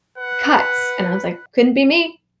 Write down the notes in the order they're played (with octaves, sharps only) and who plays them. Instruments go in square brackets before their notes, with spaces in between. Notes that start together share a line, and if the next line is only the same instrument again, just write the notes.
[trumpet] B4 [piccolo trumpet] F#5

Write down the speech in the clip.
cuts. And I was like, couldn't be me.